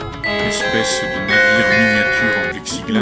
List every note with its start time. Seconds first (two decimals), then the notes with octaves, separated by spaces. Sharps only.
0.24 G#3 E4 B6
0.61 C5 G5 G#6
1.29 F4 C5 F#6 A#6 C#7
1.71 A6 C7 D#7
2.18 G#4 C5